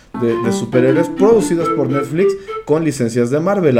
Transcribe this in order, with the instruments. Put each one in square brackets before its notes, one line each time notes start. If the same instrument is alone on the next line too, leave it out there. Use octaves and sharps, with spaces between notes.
[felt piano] A3
[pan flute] F4
[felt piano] G3
[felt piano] F3 [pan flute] E4
[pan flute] E4
D4
[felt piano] E3
[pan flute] C4
[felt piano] F3
[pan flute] D4
[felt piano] E3 [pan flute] A4
[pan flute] A4
G4
A4